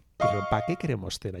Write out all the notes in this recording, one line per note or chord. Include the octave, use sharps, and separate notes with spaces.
D#5 F5 C#6